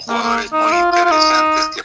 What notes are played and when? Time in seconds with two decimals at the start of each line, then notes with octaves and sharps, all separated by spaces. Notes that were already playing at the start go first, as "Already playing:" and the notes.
0.09 A#3
0.23 A#3
0.53 D#4
0.73 F4
0.92 F4
1.05 F4
1.11 D#4